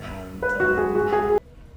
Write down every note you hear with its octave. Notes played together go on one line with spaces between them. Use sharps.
B4
F#4
G#4
F#4
G#4